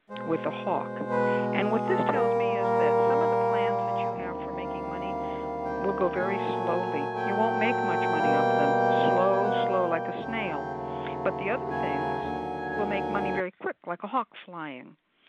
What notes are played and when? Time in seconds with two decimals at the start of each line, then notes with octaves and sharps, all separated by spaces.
0.10 B2 G#3 C5
1.10 B4
1.61 G#4
1.86 A4
2.11 A#2 G3 A#3 A#4
2.62 A#4
4.13 D2 C3 D#3 G3 A#3
4.64 F5
5.65 G5
6.16 A#2 F#3 A3 G#5
7.16 G5
8.17 B2 G3 A#3
9.18 G#5
9.31 G5
9.44 F#5
9.56 F5
9.69 G5
10.19 D#2 C#3 F#3 A3 G5
11.70 G#5
12.21 D#2 D3 F#3
12.71 G#5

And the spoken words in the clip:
with a hawk. And what this tells me is that some of the plans that you have for making money will go very slowly. You won't make much money off of them. Slow, slow, like a snail. But the other things will make money very quick, like a hawk flying.